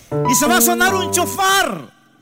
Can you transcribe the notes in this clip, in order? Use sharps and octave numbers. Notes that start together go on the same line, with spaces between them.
D3
B5
A#3
G2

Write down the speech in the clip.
Y se va a sonar un chofar.